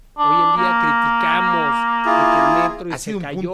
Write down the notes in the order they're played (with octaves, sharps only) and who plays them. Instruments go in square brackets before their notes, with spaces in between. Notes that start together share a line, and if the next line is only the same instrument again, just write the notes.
[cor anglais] D4
A#3
[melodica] E4 F4 G#4